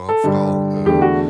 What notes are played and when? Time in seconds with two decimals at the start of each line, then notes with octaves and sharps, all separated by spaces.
0.09 A4
0.24 G2 D3 G3
0.86 E2 D3 A3 D4 G4
1.01 F#4